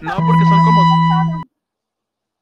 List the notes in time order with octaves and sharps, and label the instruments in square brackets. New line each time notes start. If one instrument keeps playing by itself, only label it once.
[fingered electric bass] E3 [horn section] B5